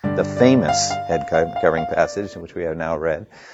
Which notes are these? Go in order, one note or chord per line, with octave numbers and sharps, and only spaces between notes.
G2 D3 G3 D5
D5
F5
F5
F5
F5
F5
F5
D5